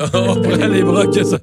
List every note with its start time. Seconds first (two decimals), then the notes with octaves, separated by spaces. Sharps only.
0.14 A2 F#3 A#3 B4
0.25 A#4
0.36 A4
0.48 D#4
0.59 D4
0.70 G4
0.82 G4
0.93 G#4
1.04 A#4